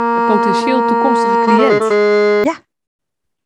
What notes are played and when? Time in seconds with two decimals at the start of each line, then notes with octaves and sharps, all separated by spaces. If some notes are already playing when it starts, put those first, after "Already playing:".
Already playing: A#3
0.62 A#3
1.47 A#3
1.58 A3
1.69 G#3
1.80 A3
1.90 G#3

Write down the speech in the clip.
potentieel toekomstige cliënt. Ja.